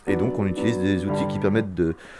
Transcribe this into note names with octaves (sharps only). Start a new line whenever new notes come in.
F#3 B3 D4
F#3 B3 D4
G2 D3 G3